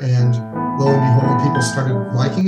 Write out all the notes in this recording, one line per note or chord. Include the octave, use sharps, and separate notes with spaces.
A2
E3 B3
A2 A5
E3 B3
A2 G6
G3 D4
A2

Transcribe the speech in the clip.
and lo and behold, people started liking